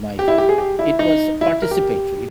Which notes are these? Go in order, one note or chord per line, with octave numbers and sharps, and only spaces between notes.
G4
E4
G4
G#4
G4
E4
D#4
E4
A#4
G4